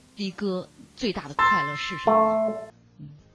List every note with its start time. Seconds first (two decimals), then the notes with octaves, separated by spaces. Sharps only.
1.39 C6 E6 A6
2.07 A3